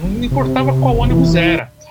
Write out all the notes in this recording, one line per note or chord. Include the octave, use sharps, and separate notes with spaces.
G1
C3
F#1
E3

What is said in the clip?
não importava qual ônibus era.